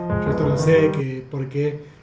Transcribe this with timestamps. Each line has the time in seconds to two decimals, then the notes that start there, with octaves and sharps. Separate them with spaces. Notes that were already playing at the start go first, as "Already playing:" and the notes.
Already playing: F3 D#5
0.10 G#3
0.26 G1
0.43 G2
0.59 D#3
0.76 G3